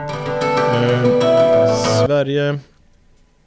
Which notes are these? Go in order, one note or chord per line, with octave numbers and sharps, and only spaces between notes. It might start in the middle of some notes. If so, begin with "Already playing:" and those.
Already playing: D3 A5
G3 B3
D3
B3 A4
D3 G4
B3
B2
G3 B3
B2 E4
G3 B3
A2
A3
A2 B3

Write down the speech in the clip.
Eh, Sverige,